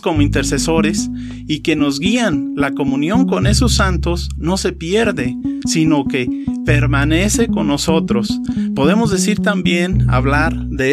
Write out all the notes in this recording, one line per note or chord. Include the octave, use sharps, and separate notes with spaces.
G#1 G#2
C#4
B3
G#3
B3
C#4
B3
C#4
C#4
B3
F#3
C#2 B2
B3
C#4
B3
C#4
B3
C#4
B3
C#4
B3
B1 B2
C#4
B3
G#3
F#3
G#3
B3
B3
G#3
F#3
D#3
F#3
F#3
F#3
B1 B2 G#3
B3
C#4
B3